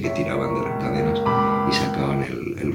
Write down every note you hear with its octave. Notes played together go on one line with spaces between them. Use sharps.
C#2 C#5 E5
A#3
A#5 C#6
C#2
A#3
C#2 B5 D6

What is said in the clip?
que tiraban de las cadenas y sacaban el,